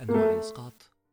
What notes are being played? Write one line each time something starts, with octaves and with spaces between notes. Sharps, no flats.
A#3
A3